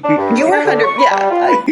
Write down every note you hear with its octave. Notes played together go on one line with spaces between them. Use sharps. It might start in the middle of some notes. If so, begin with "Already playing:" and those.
D4
G2
C#3
D4
D3
C#6
B5
G3
F4
B4